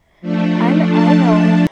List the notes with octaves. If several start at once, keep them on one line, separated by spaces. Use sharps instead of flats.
F3 A3 D4
A5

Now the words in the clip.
I, kn- I know